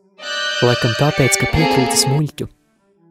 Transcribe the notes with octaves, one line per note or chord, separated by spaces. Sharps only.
D5 D#5 E6 F#6 G6
G4 D5 C#7
A#3 C4 G#4 A4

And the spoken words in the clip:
laikam tāpēc, ka pietrūcis muļķu.